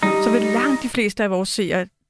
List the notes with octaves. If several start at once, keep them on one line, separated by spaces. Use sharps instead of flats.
G3 D#4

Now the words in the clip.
så vil langt de fleste af vores seere,